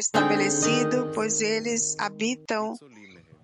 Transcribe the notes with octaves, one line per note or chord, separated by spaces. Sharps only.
D3 C4 D#4 G#4 G5
D#3 D#5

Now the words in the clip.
estabelecido, pois eles habitam